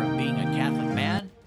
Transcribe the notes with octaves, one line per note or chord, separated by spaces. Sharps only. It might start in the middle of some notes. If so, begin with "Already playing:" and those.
Already playing: C3 D#3 A#3 D#4 G5
G#2 F3 G#3 F5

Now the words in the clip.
of being a Catholic man